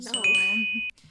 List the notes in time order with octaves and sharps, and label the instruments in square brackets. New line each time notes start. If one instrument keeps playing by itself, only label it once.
[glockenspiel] F#7
D#7
F#7